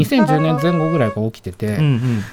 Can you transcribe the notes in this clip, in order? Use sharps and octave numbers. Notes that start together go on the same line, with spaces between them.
D#4
C4
C#5
B3
C#5